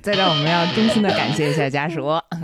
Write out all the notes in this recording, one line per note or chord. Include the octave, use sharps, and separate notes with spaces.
D3 D#5
D#4 A5
D2 B2
G#2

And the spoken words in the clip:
在这儿，我们要衷心的感谢一下家属，